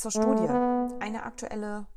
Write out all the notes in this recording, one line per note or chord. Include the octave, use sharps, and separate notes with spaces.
A3
B3